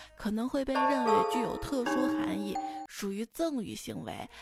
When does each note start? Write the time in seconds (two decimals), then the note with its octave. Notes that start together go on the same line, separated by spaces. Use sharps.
0.75 C5 D5 D#5 A5 B5 C#6
1.06 G#4 A4 F5 A5 C#6 E6
1.33 E4
1.86 D4 D#4 G4 C#5 B5 C6
2.55 G5